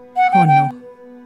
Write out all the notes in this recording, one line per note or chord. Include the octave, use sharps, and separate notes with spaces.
F#5
G5
G5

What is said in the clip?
¿O no?